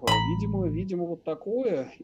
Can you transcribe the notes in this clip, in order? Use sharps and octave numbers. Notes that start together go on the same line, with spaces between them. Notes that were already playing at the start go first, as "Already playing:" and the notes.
A1 A#5 B5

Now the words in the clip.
видимо, видимо, вот такое.